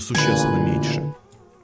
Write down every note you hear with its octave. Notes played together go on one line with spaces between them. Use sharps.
A1 A#2 D3 B4 G#5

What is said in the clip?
существенно меньше.